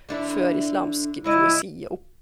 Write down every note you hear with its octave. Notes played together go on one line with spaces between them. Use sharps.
D3 D4 E4
C#3 G#3 E4 D#5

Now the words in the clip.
før islamsk poesi opp.